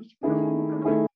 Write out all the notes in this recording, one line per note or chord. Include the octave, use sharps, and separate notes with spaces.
D#3 A3 E4 G#4
D#3 A3 E4 G#4